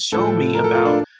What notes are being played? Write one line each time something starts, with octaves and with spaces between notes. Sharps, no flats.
A2 F3 A4
A#4
A4
F4
D4